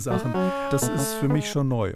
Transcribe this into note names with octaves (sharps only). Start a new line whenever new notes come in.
F#3 A3
D#4
F#3 C#4
B2 A3
C#3
G#3 B3